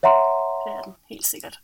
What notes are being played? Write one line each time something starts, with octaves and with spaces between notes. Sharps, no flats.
C#5 E5 F#5 A#5 C6